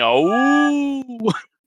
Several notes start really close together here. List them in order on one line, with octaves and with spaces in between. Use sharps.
D6 G5 G#6 F#5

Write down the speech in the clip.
Au!